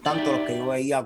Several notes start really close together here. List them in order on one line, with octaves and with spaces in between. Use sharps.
D5 D#4 G5 E5 G4